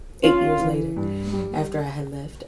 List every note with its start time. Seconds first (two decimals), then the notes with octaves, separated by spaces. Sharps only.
0.24 C#4 F4
0.60 E3
0.96 G2
1.33 G3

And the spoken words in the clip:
eight years later mm-hmm. after I had left.